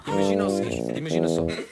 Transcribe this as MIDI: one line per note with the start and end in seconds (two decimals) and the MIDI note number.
0.11 0.63 43
0.65 0.95 34
1.10 1.51 40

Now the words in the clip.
Imagina Ah, o pois. seguinte, imagina só.